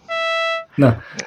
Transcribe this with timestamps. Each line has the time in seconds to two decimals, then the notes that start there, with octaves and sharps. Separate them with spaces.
0.11 E5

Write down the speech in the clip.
Da.